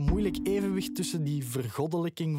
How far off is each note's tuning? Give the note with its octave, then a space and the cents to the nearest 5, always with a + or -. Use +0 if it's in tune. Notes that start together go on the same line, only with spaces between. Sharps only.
B3 +0 D4 +0